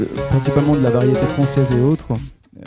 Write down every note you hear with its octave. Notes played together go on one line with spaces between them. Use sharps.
C#3
C3
C#3
D#3
D#3
A#3
G#3
F#3
D#3
F3
C#3
C#3
G#3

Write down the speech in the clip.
principalement de la variété française et autres,